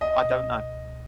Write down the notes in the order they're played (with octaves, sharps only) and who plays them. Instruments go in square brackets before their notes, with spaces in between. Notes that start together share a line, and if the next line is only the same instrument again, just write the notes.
[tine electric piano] C#2 [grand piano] D#5
[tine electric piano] B2
C#2
C#2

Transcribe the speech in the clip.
I don't know.